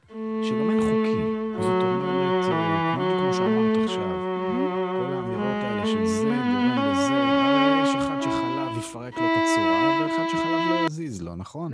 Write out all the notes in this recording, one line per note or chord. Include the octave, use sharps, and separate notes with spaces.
A3
F#3
F#3
E3
F#3
A3
F#3
G#3
A3
B3
C#4
E4
E4
E4